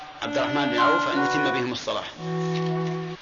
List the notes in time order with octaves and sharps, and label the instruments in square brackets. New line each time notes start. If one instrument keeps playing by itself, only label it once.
[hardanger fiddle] D4
[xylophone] C6 F6
[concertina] F#4 B4
[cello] E3 F#4